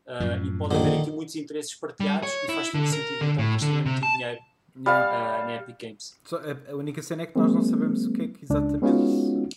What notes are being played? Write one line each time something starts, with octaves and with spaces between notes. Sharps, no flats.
F#2 A2 F3
A#1 D3 D#3
G3
C#5
E4
D3
A#4
D3
A2
D3
C3
A5
G3 F5 A5
F#3 G#3 A#3 C4
C#2 D4
G#3 B3 C#4 D#4 F4 F#4